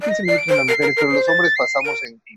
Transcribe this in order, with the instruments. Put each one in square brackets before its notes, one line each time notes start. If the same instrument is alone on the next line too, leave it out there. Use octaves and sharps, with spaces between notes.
[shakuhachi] D5
[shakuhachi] D#5 [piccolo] A#6
[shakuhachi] D5 [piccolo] C7
[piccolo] D7
[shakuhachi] C5
[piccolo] D7
[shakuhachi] A#4 [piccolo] C7
[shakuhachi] A#4
A#4
C5
[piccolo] A6
C7
D#7
[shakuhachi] A#4 [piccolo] D7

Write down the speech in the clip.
15 minutos en las mujeres, pero los hombres pasamos en,